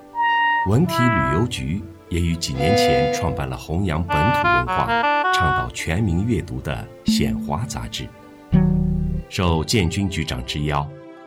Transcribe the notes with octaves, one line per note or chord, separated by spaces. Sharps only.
A#5
E4
B3 F5
D4
F4
F#3
A#3
D4
F#4
A3
D1 D#3 F#3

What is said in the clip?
文体旅游局也于几年前创办了弘扬本土文化、倡导全民阅读的《显华》杂志。受建军局长之邀，